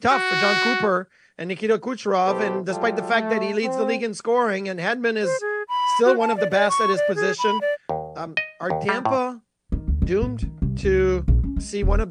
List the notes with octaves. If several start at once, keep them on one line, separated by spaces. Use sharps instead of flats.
F#4
B2 E3 G4 A4 B4 C5
F#3 G#3 F4 G4 A4
A3
C4
C5
G#4
B5
F#4
A5
D5
D5
C#6
D5
G#4
B5
D5
D#2
D#5
D#2
G3
A2
D#3
D2
F2
A2
D#3
C2
C#2
A#1
C#4
G#3
D#1